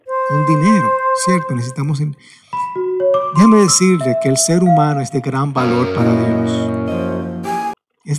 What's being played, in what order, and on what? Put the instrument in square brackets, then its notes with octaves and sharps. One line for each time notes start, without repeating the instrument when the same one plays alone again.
[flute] C5
[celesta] B5
F#4
C#5
D6
C6
E6
E5
F5
[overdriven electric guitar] F#2 [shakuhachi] A#4 [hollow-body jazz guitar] C5 F5 A#5
[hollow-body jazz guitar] A#2 [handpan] A#3 E4 F#4 [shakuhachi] D#5
[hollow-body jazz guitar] F3 D#5 [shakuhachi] C5
[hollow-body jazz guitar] G4 [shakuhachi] G#5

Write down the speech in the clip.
un dinero, ¿cierto? Necesitamos... Déjame decirle que el ser humano es de gran valor para Dios. Es